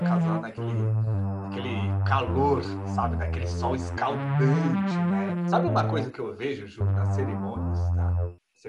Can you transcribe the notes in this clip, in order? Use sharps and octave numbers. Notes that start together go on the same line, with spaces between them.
F3
E3
A#2
A2
A2
G2
F2
G2
E2
F2
F2
A#2
C#3
D3
E3
G3
F3
G3
F3
A2
G2
F2